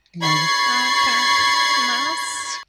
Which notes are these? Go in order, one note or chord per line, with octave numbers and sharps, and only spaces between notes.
B5 C#6 G#6 A6 C7